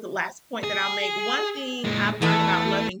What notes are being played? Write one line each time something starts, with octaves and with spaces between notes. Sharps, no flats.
G#4
A#2 G#3
E2 A3 B3 A4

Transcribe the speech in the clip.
last point that I'll make. One thing I've learned about loving